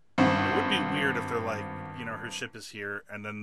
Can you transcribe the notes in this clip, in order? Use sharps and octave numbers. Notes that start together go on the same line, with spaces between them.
G#1 G2 C#4 C5 F#5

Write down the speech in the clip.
It would be weird if they're like, you know, her ship is here, and then